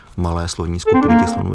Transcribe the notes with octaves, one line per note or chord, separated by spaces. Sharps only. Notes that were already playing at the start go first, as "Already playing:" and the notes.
A4
C4
D4
A#3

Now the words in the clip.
malé slovní skupiny těch slonů